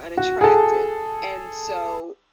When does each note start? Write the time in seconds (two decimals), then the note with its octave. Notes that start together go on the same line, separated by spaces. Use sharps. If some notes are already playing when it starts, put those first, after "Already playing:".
0.17 F#4
0.41 G#4 A4